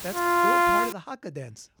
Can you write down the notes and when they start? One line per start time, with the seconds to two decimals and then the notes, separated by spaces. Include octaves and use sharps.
0.14 F4